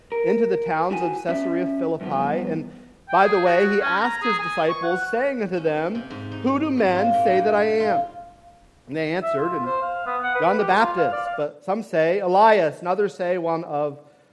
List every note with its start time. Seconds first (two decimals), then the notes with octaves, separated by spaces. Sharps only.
0.12 A#4
0.91 E4 F#4 G#5
1.29 C#4 D5 E5
2.01 G2 E3 F3 B3
3.09 G5
3.23 G#4
3.45 F#4
3.81 C#4
4.02 A#5
4.22 G#4
4.39 G#5
4.69 C#6
4.83 F#5
5.57 C#4
5.95 C3
6.10 G#2
6.32 D#4
6.77 G#2
6.95 F4
7.14 A#2
7.27 G2
7.80 F4
9.22 E5
9.37 F4
9.65 C5
9.82 F5
10.06 B3
10.23 F#5
10.35 B4
10.58 G4
10.78 F4
10.98 F5
11.12 D5
11.26 F5